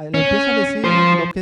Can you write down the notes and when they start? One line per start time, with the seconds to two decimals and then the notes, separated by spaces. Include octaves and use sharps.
0.14 C#4
0.84 F3 C5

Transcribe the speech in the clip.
le empieza a decir lo que